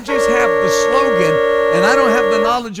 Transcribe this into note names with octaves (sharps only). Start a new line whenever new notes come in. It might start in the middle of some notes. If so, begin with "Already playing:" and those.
D4 A#4 C#5